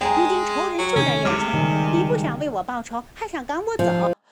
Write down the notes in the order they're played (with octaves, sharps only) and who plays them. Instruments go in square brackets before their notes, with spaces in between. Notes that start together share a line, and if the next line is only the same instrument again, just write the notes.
[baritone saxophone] G#3 [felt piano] G5 G#5 A#5
[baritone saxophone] F#3
[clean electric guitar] D2 C3 D#3 [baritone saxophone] C#4
[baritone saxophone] C3 [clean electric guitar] G#3 A3 [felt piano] D6 F6
[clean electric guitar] C#2 G3 G#4 [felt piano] D#3
[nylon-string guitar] F3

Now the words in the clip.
如今仇人就在眼前，你不想为我报仇，还想赶我走？